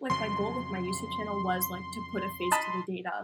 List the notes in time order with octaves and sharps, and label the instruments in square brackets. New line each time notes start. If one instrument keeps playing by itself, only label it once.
[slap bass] F2 C#3 F#3 [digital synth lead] C6
[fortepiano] D#5 A5 B5